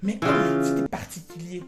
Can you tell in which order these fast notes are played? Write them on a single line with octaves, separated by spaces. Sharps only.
E3 C#3 F4